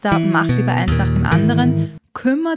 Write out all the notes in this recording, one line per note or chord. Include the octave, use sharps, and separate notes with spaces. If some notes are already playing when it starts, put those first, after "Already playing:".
E3
B2
D#2 A#2
G#2 D#3 E3